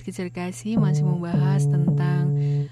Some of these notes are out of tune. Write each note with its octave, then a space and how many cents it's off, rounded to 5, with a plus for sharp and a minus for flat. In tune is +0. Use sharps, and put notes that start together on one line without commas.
D3 +15
D3 -45
D3 -40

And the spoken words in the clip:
kecil kasih masih membahas tentang